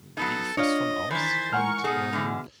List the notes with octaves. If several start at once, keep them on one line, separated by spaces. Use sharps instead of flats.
F#3 B3 D#4 A4
D4 F4 C#5 D#5
D#3 E3 C5 G#6 A6 B6
G#3 A#4 F#5 G#5 C#6 F6
B2 G#3 D#4 G#4 A4
D3 E3